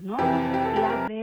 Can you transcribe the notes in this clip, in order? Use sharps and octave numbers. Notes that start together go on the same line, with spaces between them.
F2 C3 E3 G4
G4
A4
G4
A#4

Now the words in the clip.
¿no? Las de